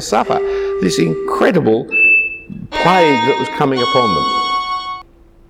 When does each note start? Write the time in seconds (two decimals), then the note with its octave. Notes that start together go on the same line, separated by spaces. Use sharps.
0.24 G4
1.92 E7
2.72 D#4
3.74 F#5 C#6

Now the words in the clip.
suffer this incredible plague that was coming upon them.